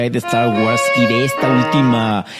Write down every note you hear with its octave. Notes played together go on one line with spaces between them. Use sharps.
F4
C#5
D#3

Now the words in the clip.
hay de Star Wars y de esta última,